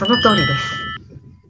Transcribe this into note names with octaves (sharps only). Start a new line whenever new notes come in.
F#7
A6
G7
E6
B6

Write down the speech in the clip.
その通りです。